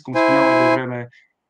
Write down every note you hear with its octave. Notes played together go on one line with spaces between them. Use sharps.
E4 C5 G#5